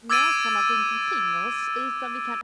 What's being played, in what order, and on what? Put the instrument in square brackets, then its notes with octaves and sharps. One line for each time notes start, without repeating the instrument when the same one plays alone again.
[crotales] D6 E6 G#6 A6 D7 D#7